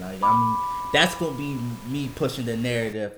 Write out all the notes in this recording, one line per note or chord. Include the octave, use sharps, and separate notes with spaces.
B5 D6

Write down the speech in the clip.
Like I'm, that's gonna be me pushing the narrative.